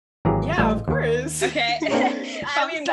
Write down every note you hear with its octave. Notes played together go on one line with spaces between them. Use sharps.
G#1 E3 F#3 G4 G#4 A#5
A1 G3 F4 D#5
D#2 D#3
A#3 C4 D4 D#4 C#5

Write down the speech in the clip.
Yeah, of course. Okay. I mean, the.